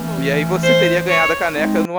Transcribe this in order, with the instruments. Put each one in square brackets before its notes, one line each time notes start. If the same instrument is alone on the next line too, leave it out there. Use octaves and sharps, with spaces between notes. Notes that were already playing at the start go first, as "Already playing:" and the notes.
Already playing: [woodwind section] E3 A3 C#4
[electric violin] C5
C#5
[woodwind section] G#3 C4 D#4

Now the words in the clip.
mundo. E aí você teria ganhado a caneca no